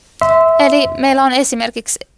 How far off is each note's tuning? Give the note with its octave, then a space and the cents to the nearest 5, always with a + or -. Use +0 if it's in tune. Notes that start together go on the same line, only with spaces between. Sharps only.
E5 -15 C6 -25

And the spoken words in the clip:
Eli meillä on esimerkiksi